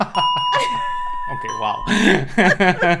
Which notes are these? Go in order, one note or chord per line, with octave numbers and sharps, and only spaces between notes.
B5
B5
C6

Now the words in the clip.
Okay, wow.